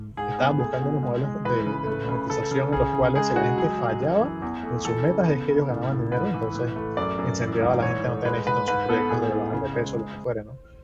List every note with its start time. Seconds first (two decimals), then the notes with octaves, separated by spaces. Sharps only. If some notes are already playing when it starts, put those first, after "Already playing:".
0.17 G#2 G#4
0.39 B3
0.59 A3 G#4
0.82 B2
1.03 G#3
1.23 G#3
1.45 E3 B4
1.66 C#3
1.87 A3
2.09 C#3
2.30 C#3 A4
2.51 C#3
2.72 C#3 G#4
2.93 C#3
3.15 G#3 G#4
3.36 G#3 F#4
3.58 F#3 G#4
3.79 F#3
3.99 F#2
4.21 E3
4.42 E2
4.63 A3
4.85 E3 A4
5.06 C#3
5.28 B3
5.49 C#3
5.69 A2
5.92 A2
6.12 G#2 B4
6.34 E3
6.55 A2
6.76 A3
6.97 F#2 D5
7.19 F#2
7.41 E3
7.61 G#2
7.82 E3 C#5
8.03 A3
8.25 G#3 B4
8.46 G#2 B4
8.68 G#2 B4
8.89 B3 A4
9.09 A2 G#4
9.31 A2
9.53 C#3
9.73 G#3
9.95 G#3